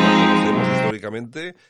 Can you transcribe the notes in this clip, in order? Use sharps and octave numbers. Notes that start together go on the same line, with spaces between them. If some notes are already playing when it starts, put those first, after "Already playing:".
Already playing: F3 G#3 C4 D#4
C3 F#3 C4